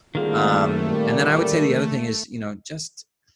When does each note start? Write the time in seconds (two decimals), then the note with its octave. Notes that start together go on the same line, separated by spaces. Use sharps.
0.15 D3 D#3 G3 A3 A#3 C4 F4 G#4
0.85 A#2 G3 A#4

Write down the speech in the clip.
Um, and then I would say the other thing is you know just